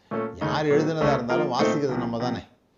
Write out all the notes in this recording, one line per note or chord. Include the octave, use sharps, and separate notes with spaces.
A#2 A3 C#4 A4
D#2 C#3 A3 D#4
A#2 F#3 C4
C#2 C#3 A3 C#4 A4
F3 A#3 F4 A#4
A#2 A3 C4 D#4 A4
C2 C3 F3
C3 F3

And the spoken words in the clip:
யார் எழுதுனதாக இருந்தாலும் வாசிக்கிறது நம்ம தானே